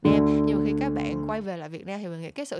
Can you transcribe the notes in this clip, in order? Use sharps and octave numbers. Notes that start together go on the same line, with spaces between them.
D2 D3